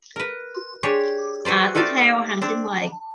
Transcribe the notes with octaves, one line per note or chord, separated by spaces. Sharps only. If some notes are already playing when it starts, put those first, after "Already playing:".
A#4 B4
D4 G4 G#4 C#5
F#4 B4 C5 D5
A3 D#4 F4 G4 A4 D5
C4 D4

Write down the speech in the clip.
À, tiếp theo hằng xin mời